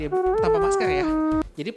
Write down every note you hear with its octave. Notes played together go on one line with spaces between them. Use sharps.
F#4
F#4
A4
A4
G4
F#4
D#4